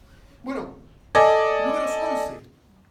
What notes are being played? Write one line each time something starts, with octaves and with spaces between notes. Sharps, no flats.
A4 D5 D#5 G#5